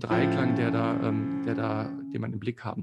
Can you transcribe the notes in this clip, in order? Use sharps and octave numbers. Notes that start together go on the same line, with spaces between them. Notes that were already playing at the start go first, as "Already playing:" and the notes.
A2 F3 C#4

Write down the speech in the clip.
Dreiklang, der da, ähm, der da, den man im Blick haben